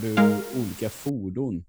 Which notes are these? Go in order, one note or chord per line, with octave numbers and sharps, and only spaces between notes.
G#3 A#4 F5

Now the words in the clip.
du olika fordon.